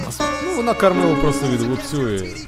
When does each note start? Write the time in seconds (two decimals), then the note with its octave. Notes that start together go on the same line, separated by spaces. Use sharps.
0.20 D4 C#5
0.94 D3 G#3 C#4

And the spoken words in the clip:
нас. Ну, вона Кармелу просто відлупцює